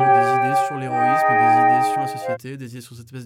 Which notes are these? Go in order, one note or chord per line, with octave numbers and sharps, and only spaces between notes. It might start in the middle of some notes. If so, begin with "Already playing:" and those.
Already playing: G4 C#5 G5
D#4 G#4 D#5 G5
C5 F5